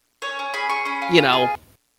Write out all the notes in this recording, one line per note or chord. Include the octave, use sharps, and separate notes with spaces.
C#4 C#5
C#4
G#4 B5
G#4 C#6
C#4 B5
F4
F4
G#4